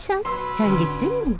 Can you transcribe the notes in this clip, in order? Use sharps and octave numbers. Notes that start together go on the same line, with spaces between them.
F#3 B4 C6 E6
D3 C#4